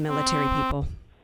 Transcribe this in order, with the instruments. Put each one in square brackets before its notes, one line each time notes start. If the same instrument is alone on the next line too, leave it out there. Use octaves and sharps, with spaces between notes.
[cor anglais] C4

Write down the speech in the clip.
military people.